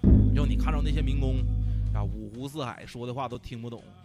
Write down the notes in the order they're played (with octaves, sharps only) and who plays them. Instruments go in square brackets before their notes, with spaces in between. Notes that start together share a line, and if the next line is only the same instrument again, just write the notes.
[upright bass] G#1 E2